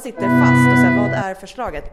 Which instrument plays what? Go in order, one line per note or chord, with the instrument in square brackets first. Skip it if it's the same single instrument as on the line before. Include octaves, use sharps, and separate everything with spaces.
[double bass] G2 C3 [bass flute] B3 [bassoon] E4 [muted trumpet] B4